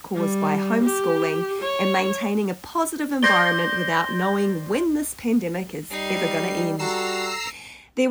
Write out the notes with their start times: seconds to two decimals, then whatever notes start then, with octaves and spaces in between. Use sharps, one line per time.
0.15 G3
0.84 G4
1.62 C#5
3.23 C5 D5 G6 A#6 G7
5.91 G3 D#4 C7
6.79 G3 F#4 A4 A#5 E6 C7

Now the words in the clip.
caused by homeschooling and maintaining a positive environment without knowing when this pandemic is ever going to end. There